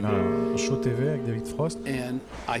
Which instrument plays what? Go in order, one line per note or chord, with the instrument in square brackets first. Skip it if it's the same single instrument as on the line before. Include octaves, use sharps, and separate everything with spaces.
[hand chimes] A#3 G4 G#4 A#4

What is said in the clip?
voilà, un show TV avec David Frost. and I